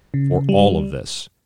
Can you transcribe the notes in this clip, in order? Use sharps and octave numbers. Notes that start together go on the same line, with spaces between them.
C#3
G3